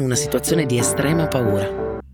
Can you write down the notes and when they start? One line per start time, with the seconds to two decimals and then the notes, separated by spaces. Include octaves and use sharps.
0.14 D3
0.47 D3
0.80 G2
1.12 G3
1.45 G3
1.78 A2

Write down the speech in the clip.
una situazione di estrema paura.